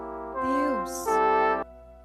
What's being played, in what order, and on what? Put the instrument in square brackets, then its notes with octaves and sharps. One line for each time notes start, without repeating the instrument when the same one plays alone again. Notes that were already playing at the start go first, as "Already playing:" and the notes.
Already playing: [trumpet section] A#3 E4 G4
C4 F4 C5
G3 C4 E4 G4 A4